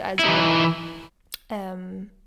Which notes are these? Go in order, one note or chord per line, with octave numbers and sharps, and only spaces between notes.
E3 D#4 E4